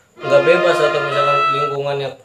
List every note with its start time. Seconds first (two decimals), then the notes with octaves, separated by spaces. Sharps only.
0.20 F4 D#5
1.11 E5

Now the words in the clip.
nggak bebas atau misalkan lingkungannya